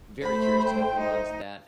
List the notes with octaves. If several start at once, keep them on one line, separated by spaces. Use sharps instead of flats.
A3 C5 B5
G5
D#4